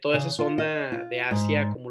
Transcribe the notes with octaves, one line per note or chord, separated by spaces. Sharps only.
C#3
F4
D#5
F4
G#2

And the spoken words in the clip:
toda esa zona de Asia, como